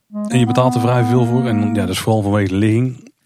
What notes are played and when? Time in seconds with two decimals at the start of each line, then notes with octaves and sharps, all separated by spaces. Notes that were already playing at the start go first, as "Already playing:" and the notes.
0.13 G#3
0.30 A#3
0.47 B3
1.16 A#3